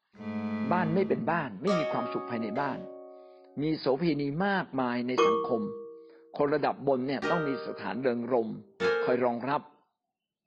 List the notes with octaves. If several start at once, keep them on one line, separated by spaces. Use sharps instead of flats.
G#2 A3
C#4 F#4 D#5 D6
D5
E4 G4 A#4 C#6 D6
G4 A#4 D#5
A#3 A4 A#4 C5 G#5